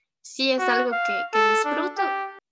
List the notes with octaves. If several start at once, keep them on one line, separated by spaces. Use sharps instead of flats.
F#4
F5
A4
D4
G4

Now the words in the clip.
sí es algo que, disfruto,